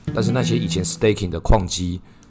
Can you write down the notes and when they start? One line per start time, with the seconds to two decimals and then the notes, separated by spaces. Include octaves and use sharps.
0.07 D3
0.18 F#3
0.29 B3
0.40 E3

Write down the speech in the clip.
但是那些以前 staking 的矿机，